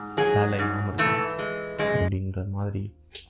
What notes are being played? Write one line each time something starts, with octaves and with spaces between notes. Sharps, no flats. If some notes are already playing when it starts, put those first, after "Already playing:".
Already playing: G#2
F#3 G#4
G#2
E3 A3
G#3
F#2 G#3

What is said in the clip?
வேலை இல்லாமல் இருக்காங்க. அப்படின்ற மாதிரி